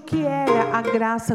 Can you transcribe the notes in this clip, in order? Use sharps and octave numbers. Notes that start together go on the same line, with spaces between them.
D#3
C2 G2 G#4 A#4 C6
A#4 C5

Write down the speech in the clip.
que era a graça